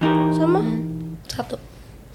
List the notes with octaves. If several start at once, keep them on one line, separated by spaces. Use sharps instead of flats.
E3 D#4 G4 A#4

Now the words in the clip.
sama Satu.